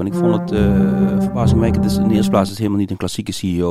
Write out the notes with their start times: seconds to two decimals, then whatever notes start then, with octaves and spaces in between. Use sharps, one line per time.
0.11 F3
0.54 D2 C3 G3
1.38 F1 E2 C3 G3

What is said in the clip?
En ik vond het uh, verbazingwekkend. Dus in de eerste plaats is het helemaal niet een klassieke CEO.